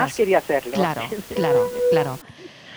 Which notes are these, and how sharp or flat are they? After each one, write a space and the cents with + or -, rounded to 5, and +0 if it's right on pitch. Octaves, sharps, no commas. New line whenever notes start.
B4 -10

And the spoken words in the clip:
más quería hacerlo. Claro, claro, claro.